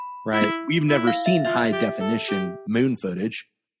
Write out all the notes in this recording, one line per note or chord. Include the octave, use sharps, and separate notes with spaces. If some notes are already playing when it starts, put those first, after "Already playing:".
Already playing: B5
E4
E4
F5
E5
F4 E5
G4
A4
G4